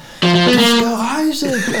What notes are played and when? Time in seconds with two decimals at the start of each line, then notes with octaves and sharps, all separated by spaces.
0.23 F3
0.35 F3
0.46 B3
0.58 A#3